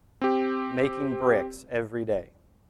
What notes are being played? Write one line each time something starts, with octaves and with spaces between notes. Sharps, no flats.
C4 G4